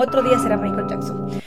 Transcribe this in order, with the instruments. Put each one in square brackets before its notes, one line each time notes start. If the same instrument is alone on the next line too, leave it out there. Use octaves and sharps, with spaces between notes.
[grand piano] C#3 [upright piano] E6
[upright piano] D#6
[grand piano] C#3 [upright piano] E6
[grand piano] G3
B3
C#3
C#3
G3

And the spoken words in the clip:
Otro día será Michael Jackson.